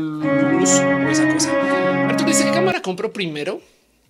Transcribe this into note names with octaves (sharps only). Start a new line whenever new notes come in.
C#3 C#4
F#3
C#3 C#4
C#3
C#3 D#4
E4
C#4 E4
F#3
C#3
G#3
G#3 C#4
C#3